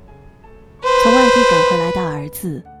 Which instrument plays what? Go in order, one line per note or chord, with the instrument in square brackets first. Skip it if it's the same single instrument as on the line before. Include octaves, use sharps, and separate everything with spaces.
[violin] B4 [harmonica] C5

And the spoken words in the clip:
从外地赶回来的儿子，